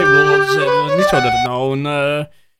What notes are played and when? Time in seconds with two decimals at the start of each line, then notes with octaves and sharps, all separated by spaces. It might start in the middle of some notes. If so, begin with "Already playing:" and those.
Already playing: G4
0.60 C#5
0.66 B4
0.87 C#5
0.97 D5
1.08 G5
1.13 F#5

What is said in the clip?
Ik bedoel, het is, het is niet zo dat het nou een eh,